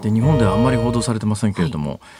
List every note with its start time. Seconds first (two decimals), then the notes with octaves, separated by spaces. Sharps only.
0.23 A#1 G#2 C#3 A#4 D#5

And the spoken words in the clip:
で日本ではあんまり報道されてませんけれども、はい、